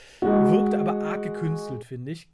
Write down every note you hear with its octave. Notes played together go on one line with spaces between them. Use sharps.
G#3 F#4